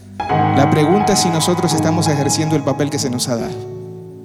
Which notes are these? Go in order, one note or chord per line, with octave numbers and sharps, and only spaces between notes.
G#5
G#2 D#3 F#5
F#5
G#5
B5
G#2 D#3 G#5
G#5